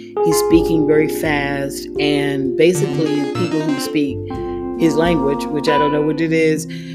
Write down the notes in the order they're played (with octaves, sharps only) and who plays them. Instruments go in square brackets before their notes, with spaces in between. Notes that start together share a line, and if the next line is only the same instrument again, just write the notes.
[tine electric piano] G#4
[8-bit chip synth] D3
G#4
A#2 E6
D#4
C4
[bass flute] A#3
[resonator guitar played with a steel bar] D4 B4